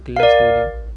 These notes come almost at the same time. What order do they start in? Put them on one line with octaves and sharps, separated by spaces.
F5 A#4 D5